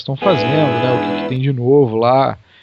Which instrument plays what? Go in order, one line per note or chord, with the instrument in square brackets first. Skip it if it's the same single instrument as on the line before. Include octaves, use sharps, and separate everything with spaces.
[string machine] G#2 D4 E6 [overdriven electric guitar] B3 E4 [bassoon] G#4 [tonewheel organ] B4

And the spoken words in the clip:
estão fazendo, né, o que, que, tem de novo lá,